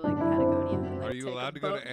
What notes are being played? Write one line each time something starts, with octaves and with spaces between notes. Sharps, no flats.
F#1 F#2 D3 F#3 D4
E4
C4
F#1 F#2 F#3